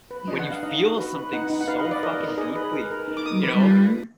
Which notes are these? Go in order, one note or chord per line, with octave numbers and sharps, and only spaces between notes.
B4
D4 D#5
F#5
D4
F5
D#4 D#5
F#4
B4
B4
D#4 F#5
D#4
F#5
B4 F5
D#5
B4
D5
A#4 D#5
D#4
G#4 D#5
B4
A#4
A#4
D#4
D6
A#4 D#6
D6
B4 B5
F4
D4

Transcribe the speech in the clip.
when you feel something so fucking deeply you know, Mhm.